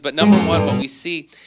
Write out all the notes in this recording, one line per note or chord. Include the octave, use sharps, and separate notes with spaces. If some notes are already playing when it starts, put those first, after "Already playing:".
G#3
F2
G2
B2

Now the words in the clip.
But number one, what we see